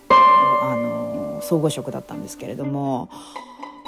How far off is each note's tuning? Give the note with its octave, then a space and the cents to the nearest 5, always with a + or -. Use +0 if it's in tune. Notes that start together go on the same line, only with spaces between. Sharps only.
D5 +5 C6 +5